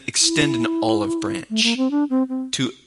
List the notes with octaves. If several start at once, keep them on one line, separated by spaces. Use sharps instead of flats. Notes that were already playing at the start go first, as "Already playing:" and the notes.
E4
A3
A#3
C4
D4
C4
C4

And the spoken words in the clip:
extend an olive branch to